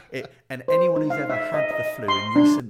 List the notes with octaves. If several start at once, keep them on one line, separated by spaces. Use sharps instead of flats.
C5
D#4
F5
E5
D#5
D#5
C6
D4